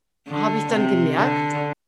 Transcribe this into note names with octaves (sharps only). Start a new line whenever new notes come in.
D3
C3
D3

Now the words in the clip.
habe ich dann gemerkt,